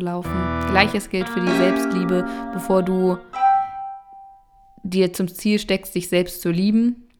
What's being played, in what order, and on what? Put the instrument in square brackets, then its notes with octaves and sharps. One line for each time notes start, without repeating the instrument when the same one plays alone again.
[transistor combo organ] E2 B2 E3 D5
[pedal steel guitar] A#3
[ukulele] C#4 [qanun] G4 E5 G#5
[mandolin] G5 B5 E6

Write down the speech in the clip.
laufen. Gleiches gilt für die Selbstliebe, bevor du dir zum Ziel steckst, dich selbst zu lieben.